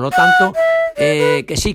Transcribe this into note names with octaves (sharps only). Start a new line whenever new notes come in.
F#5
E5
D5
B4